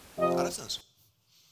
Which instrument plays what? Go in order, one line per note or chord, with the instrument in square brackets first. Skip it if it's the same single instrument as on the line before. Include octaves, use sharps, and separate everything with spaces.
[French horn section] F2 C3 F3 D#5